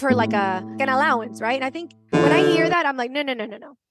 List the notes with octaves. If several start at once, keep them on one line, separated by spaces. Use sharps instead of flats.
A2
D3 E3 D#4 F4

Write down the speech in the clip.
her like a an allowance right? And i think when i hear that i'm like no no no no no.